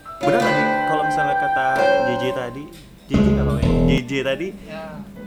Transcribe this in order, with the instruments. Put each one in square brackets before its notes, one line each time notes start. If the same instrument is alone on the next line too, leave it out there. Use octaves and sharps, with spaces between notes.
[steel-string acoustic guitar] C#3 F4
[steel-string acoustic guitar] D2 B4 C5 [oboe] G5
[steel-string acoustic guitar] F#2 C5
[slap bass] C#2 G#3
E1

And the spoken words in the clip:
benar tadi kalau misalnya kata JJ tadi JJ nggak apa ya? JJ tadi ya.